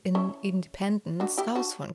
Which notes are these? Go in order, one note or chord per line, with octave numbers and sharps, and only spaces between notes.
C#4 E4
D4 F#4
E4 G4
D4 F#4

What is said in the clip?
in Independence rausholen